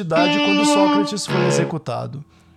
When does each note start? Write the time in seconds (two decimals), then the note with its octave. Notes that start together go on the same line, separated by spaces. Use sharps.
0.17 D4
1.29 C#2